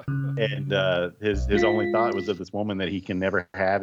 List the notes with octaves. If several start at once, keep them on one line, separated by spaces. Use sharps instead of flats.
C#3
B1
G#3 F4 B6